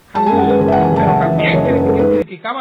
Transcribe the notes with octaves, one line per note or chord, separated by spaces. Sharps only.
G#3 A5
G#5
F#2
F#5
G#3 B4
F#1 B4
E5
F#5
E3
G#5
F#1 A5
F#1 F#5
E3 E5
E3 D#5
F#1 C#5
B4
F#2
B4
G#3 A4
D#4 B4